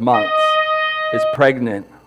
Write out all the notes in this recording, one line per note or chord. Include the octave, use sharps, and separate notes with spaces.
D#5